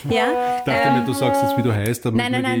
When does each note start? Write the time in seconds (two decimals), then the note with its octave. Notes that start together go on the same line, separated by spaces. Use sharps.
0.10 B3
0.68 C#4
1.05 C#4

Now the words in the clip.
Ja, Ich dachte ähm, mir, du sagst jetzt, wie du heißt, damit nein, nein, nein.